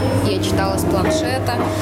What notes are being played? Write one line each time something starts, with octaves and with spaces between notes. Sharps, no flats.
C4
C#4
D4
D#4
E2 D4 E4
D4 E4
D#4 F4
D#4 F4